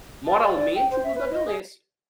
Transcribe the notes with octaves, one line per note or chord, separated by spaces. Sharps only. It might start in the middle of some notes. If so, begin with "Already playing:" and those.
A5
D5
D5
G5
C5
E5
B4
D#5
G#4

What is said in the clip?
moralmente o uso da violência.